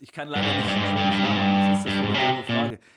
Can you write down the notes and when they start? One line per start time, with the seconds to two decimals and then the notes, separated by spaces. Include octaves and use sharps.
0.36 G2
0.43 G#2
0.51 G2
0.59 G#2
0.68 G2
0.76 G#2
0.83 G2
0.97 G2
1.11 G2
1.25 G#2
1.36 G2
1.87 G2
2.03 G#2
2.14 C#3
2.18 C3
2.49 A#2